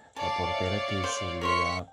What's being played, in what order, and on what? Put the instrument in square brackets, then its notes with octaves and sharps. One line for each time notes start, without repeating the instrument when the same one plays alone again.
[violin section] C#5 D5 F5 [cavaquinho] A5
[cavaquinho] C5
[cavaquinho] A#4 C#5 C6 [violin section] E5 B6 C#7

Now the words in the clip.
la portera que se le da